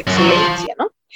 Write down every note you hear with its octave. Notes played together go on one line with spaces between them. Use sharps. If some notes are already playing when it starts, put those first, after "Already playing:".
F#2
F#3
F3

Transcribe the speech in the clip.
excelencia, ¿no?